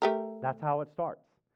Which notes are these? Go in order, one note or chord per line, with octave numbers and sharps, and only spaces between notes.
A3 G4 A#4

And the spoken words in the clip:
That's how it starts.